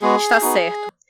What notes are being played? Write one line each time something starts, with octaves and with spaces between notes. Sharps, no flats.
G#3 B3 F#4 G#4
B3 D#4 F#4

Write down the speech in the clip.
Está certo.